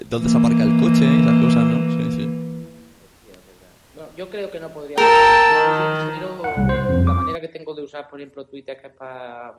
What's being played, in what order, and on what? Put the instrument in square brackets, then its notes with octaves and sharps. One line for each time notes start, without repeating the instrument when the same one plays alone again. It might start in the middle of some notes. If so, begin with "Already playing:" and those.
[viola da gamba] E3 A#3
[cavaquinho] A#4 [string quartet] G5 A5 E6
[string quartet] D#3
[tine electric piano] F#5
C2
C5
F2
D6